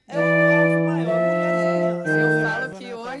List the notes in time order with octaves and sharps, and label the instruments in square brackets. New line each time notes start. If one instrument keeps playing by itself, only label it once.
[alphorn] E3 [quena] D5
[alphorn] F3 [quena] E5
[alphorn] D#3 [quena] G6